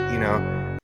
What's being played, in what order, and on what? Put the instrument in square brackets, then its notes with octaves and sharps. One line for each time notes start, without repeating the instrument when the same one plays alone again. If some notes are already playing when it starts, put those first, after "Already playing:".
Already playing: [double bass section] F#1 F#2 C#3 [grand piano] F#4